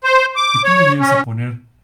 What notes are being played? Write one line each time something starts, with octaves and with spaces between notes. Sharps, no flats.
C5
D6
C#5
C#4